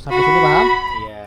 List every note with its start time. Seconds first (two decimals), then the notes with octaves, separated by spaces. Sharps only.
0.11 F#4 B5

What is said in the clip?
Sampai sini paham? Iya.